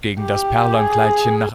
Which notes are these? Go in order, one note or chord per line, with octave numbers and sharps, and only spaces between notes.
G4
G#4